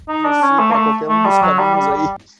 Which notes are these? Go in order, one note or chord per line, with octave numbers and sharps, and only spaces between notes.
D#4
D4
C#4
A3
A#3
A3
A3
G3
F#3
G3
G3
G3